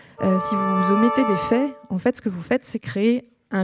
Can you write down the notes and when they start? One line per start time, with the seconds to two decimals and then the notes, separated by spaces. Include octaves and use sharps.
0.20 A4 D5